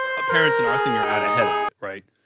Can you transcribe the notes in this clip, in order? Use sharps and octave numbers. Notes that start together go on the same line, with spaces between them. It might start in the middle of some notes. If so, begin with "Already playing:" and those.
Already playing: C5
A#4
G#4
D#4
G#4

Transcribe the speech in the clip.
uh, parents in our thing are out ahead of it, right?